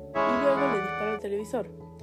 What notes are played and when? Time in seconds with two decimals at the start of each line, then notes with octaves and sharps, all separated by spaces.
0.15 G#3 C#4 E4 G#4 C#5 E5
0.56 D5 F#5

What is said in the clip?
y luego le disparó al televisor.